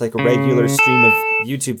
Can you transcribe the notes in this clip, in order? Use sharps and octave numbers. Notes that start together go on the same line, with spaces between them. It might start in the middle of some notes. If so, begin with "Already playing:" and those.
C#3
A4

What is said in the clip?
like a regular stream of YouTube